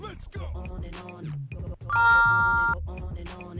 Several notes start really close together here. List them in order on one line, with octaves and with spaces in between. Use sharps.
D6 F6 A#5